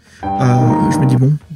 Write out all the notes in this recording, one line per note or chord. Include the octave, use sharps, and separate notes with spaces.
G2 G5
G5
D#3 A#3
A#5
G2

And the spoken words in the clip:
je me dis bon,